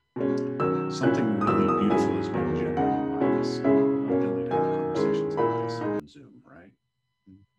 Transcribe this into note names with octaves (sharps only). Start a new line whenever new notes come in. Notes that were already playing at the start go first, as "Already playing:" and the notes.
B2 G#3 C#4
D#3 F#3 C#4 E6
A#2 F#3 C#4 E4 F#6
D#6
E2 D#3 F#3 A#3 E4 E6
D#6
G#2 F#3 C#4 E4 G#5
E2 D#3 F#3 A#3
C#3 G#3 D#4 F#5
B2 G#3 C#4 E4
C#3 G#3 C#4 E4 E5
B2 A#3 C#4
F#2 D#3 A#3 D#4 G#5
D#3 G#3 C#4 E4
A#2 A#3 E4 B5
G#3 D#4